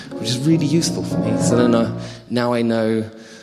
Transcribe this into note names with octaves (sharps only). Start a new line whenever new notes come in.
C#4 F4
A3
C#4
A#1 C4 D#4
A#1
A#1 C#4
C4
C#4
A#1
C4 D#4